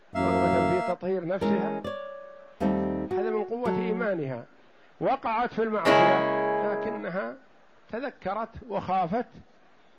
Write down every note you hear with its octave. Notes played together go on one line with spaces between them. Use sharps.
A1 F#2 A#3 E5 F5
E3 G#3 C#4 A#4
C#5 D5
D#2 G3 A3 C4 D#4
F#4
F#3 A4
C#3 G#3 A#3 C#4 D#4 E4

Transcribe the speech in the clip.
رغبة في تطهير نفسها هذا من قوة إيمانها. وقعت في المعصية لكنها تذكرت وخافت